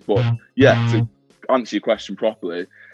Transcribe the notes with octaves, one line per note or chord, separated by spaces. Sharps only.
B2
A#2
B2
A#2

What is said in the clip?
But yeah, to answer your question properly,